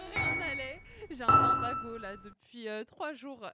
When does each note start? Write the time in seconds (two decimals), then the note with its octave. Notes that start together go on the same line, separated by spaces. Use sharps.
0.16 C#7
1.28 E6